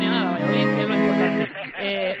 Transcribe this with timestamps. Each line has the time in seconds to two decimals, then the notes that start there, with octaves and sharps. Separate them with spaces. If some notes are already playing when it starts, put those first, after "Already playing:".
Already playing: F#3 A3 C4 E4
0.39 C#3 G#3 D#4 G#4 C5
0.89 E3 G#3 C4 E4 G#4